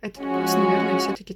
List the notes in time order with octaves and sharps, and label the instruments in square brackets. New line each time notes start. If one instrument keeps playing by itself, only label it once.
[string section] F3 G#3 C#4 F#4